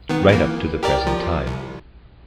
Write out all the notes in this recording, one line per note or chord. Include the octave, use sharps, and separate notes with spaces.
D#3 B3
E3 A#3
G4 A#4 D5
F3
C2